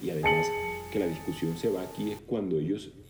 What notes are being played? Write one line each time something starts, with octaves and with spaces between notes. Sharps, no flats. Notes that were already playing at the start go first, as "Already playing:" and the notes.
G#4 A5 C#7 F#7